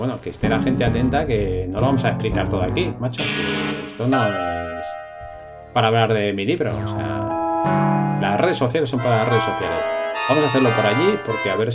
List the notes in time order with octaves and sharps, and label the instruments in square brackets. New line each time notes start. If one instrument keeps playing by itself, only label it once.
[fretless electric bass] G1 F#3 G#3 C#4
A1 E2 D#3 A#3
F#1
A2 C3 F3
A#1 F#2 D4
G#1 G#2 B2
[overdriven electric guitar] D3 G#3
[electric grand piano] D#5 F5 G5 E6 F#6
[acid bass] G#2 [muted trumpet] E4
[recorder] G#5
[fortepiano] G2 F#3 [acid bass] D3
[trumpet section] E4 A#4 C5 E5 F5
E4 G5 C#6
A#3 B3 D#4 G#4 E5
F4 A4 A5 A#5 C#6 D#6
B3 C#4 B4 D5 F5 G5
E4 C5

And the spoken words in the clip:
bueno, que esté la gente atenta, que no lo vamos a explicar todo aquí, macho, que esto no es para hablar de mi libro, o sea, las redes sociales son para las redes sociales. Vamos a hacerlo por allí porque a ver